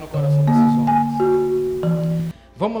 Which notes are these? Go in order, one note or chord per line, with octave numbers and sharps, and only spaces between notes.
D3
A#3
G#5
F#4
E3